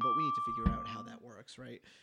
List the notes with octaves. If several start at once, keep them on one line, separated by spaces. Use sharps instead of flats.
D6
A#3